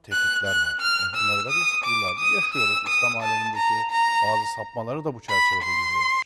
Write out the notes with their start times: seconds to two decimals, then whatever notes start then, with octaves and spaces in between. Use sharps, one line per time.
0.12 F#6
0.47 F#6
0.81 F6
1.16 E6
1.50 D#6
1.85 D6
2.19 D#6
2.54 E6
2.88 D#6
3.23 A5
3.57 A#5
3.91 A#5
5.29 B5
5.63 C6